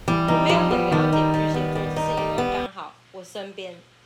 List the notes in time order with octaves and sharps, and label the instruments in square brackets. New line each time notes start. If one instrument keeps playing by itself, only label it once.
[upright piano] E3 [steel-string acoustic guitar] G3
[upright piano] E3 [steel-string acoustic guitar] D#4
[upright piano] F3 [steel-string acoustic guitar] G3
[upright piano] F3 [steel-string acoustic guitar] B3
[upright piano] D#3 [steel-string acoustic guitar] G3
[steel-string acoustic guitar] D#4
G3
B3
G3
D#4
G3
B3